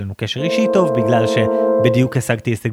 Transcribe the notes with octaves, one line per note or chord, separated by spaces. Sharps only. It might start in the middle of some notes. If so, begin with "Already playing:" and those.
A3 A#3 E4 C5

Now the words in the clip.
לנו קשר אישי טוב, בגלל שבדיוק השגתי הישג